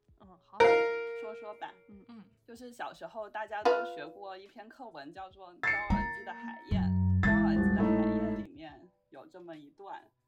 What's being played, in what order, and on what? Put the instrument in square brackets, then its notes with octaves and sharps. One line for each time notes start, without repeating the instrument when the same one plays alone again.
[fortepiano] A#4 F5
[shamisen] F4 B4 F5
[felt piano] A6 C7 C#7
[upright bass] A#3 [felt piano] A#5
[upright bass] F#2
[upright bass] G#1 [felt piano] E3 A6
[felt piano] D#1
A2 A3 D#4